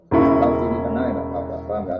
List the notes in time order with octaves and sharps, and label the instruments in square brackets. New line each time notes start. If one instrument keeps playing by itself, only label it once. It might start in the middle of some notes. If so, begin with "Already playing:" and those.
[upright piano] E1 C#3 E4 C#6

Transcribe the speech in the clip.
Asal sini kena ya nggak apa-apa, paham nggak?